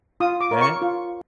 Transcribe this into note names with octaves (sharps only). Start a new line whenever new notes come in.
F4 D#6
D6
A#4 C#5
C#6
F4